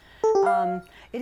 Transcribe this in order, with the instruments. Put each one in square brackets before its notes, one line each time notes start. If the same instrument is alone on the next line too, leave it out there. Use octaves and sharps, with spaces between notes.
[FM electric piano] A4
G4
F5